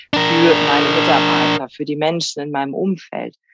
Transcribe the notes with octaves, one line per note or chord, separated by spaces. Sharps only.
D4 A#4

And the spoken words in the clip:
für meine Mitarbeiter, für die Menschen in meinem Umfeld.